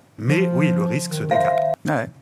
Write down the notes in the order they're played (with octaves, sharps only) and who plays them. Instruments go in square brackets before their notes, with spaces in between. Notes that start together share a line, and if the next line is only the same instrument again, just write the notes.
[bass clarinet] F3
D#3
[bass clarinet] C5 [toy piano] E5 F5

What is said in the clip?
Mais oui, le risque se décale. Ouais.